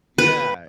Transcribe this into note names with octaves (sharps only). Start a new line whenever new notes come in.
B4